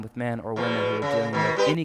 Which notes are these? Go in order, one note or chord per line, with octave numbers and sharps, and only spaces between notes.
E2 B2 F3
C#3
B2 D#3
G3 G4 B4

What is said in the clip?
with men or women who are dealing with any